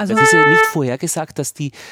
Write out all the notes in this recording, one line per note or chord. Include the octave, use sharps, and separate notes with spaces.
A4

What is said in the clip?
Also- das ist ja nicht vorhergesagt, dass die,